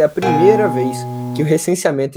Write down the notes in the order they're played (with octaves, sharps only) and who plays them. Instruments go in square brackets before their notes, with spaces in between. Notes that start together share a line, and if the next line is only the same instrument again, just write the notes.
[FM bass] B2 [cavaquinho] G#4 [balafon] A#4 F5 F#5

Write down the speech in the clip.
é a primeira vez que o recenseamento